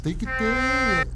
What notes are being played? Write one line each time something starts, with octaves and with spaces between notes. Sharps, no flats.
C4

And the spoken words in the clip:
têm que ter.